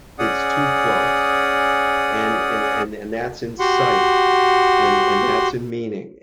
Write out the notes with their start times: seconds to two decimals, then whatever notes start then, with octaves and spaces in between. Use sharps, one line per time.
0.19 C#4 G#4 D5 F#5 D#6
3.60 F#4 G4 F#5 C6